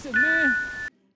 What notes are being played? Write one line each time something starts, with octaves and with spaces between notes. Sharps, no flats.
F#6 A6